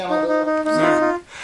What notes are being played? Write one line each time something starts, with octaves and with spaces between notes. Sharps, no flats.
D#4
D#4
D#4
D#4
F4
F4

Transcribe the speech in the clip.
няма да седне.